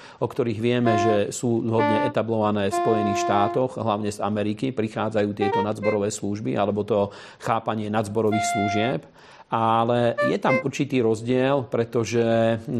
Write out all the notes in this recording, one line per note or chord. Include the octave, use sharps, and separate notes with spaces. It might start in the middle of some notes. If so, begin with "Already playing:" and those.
F4
D4
F4
G4
A#4
C5
F5
D5
C5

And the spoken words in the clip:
o ktorých vieme, že sú hodne etablované v Spojených štátoch, hlavne z Ameriky, prichádzajú tieto nadzborové služby alebo to chápanie fungovanie nadzborových služieb, ale je tam určitý rozdiel, pretože e,